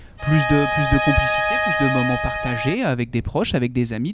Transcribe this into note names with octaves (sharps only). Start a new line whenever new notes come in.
D#5 G#5